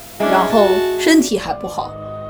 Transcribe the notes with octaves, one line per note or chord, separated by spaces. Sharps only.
G#3 C#4 D4 E4
F#4 A5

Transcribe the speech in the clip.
然后身体还不好，